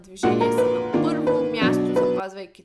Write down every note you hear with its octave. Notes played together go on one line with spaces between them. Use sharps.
A#2 G#3 D4 F4 F#4 F#5
A#4
B4
D#3 A#3 D4 F4
B4
B2 F#3 D4
B4